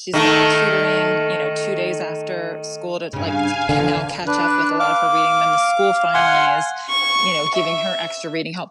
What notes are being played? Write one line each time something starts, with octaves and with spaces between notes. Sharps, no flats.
D#3 A3
G2 C#3 F5 G#5
E2 D3 D#3
D4 B4
F5 D6
F#5 G#5 C6
C#6
E5